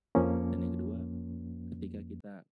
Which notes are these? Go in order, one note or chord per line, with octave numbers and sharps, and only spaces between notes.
F2 F3 A#3 C#4